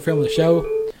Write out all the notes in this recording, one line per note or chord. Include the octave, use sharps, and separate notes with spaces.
A4
G#4
G#4
A4